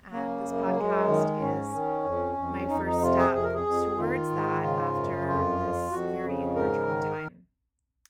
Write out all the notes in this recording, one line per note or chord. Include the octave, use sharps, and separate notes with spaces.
C#3 A#3
F#2
F#3
F#2 G#3
D#3
G#2 C#4
D#3
F2
F2
F2 D#4
D#4
C3 F4
G#4
F2 G#4
A#4
G#4
F2
D#3 F4
G#2
C#3 F4
F#2
F2 F4
F2
F2 F#4
C#3
G#2 A#4
D#3